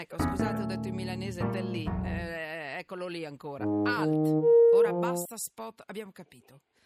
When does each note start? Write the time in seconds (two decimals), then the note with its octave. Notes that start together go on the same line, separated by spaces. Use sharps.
0.19 F1 E2 B3 C#4
0.39 D#1 A#2 A3 C#4
1.40 A#2 G3 A3
1.86 E1 A1 F#3
3.59 G#2
3.97 D#3
4.41 A#4
4.85 F3